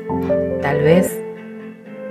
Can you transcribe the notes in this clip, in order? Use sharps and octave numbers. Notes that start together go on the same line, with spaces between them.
F2 C3 G3 A5
D5
C5
B4
C3 G3 C5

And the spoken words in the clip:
tal vez,